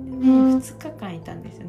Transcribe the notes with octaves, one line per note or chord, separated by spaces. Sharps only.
C4